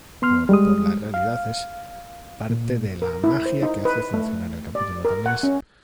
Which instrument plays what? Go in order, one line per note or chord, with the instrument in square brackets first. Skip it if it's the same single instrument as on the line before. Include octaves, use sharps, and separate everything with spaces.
[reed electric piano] B3 C6 F6
G3 G#3 D#6
F5
A#2
[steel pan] A#4
E4
C5
D#4
B4
A3
D5
A#4
F#5
C#4